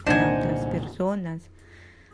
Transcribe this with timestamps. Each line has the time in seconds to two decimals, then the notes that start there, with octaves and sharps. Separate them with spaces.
0.07 C2 A#2 D3 D4 D#4 C5 F#5 G#5